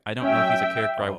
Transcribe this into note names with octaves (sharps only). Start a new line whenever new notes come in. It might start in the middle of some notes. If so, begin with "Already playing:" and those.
F#3 C#4 E5 G5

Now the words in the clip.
I don't know if he's a character I Oh.